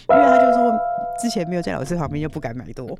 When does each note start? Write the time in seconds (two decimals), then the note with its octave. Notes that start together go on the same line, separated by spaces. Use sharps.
0.09 B4 E5 F5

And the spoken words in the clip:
因为他就说之前没有在老师旁边，就不敢买多。